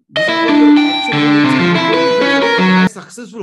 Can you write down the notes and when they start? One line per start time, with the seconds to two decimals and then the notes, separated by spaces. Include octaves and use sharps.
0.17 D#5
0.29 E4
0.49 D4
0.77 G5
1.13 D3
1.45 C3
1.60 F3
1.75 E4
1.94 B4
2.21 C#4
2.43 A#4
2.58 F#3